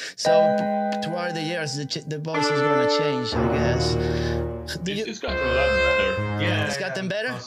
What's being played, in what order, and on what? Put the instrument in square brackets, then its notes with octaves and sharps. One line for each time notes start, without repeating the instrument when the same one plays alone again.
[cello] G#3 [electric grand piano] B4 G5 [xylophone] D#5
[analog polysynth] D4 [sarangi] A4
[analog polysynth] D#2 A#2 [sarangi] F#4
[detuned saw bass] C#2 [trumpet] C5
[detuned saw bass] G#2